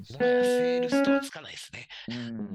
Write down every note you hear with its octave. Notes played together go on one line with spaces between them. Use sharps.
B3
C#4
C#4